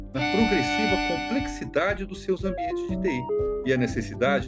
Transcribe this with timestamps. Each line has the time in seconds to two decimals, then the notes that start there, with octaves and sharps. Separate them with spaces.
0.16 D4 F#5
2.44 C#5
2.58 F5
2.71 F4
2.89 F#3
3.08 A#5
3.29 G#4
3.76 C4
3.94 G2
4.26 G3